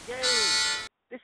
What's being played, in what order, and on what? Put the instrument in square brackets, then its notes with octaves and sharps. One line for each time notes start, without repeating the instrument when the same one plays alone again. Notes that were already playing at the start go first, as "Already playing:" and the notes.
[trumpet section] D4 F4 A4 B4